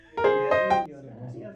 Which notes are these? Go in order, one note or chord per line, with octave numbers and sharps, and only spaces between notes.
A#4
G#4 C5
C5 D#5
G5